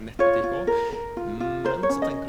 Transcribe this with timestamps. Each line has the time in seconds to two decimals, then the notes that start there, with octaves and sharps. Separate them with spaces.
0.19 F4 C#5
0.44 F4
0.67 A#4
0.93 A#4
1.17 F4
1.40 F4
1.65 A#4 C5
1.83 C#5
1.89 C#4
2.02 D#5